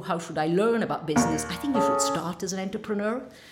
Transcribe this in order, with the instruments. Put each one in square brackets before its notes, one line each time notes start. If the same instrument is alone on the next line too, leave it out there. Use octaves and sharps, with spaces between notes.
[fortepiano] D#2 A#2
[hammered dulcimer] C#4 G#4 A4